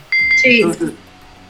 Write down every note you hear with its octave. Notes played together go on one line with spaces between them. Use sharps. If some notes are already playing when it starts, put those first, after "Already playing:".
C7
C7